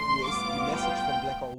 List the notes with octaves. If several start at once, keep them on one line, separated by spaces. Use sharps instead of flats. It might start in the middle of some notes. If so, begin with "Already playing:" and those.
Already playing: E3 A3 D4 C6
A2 G3 B3 F4 D6
G5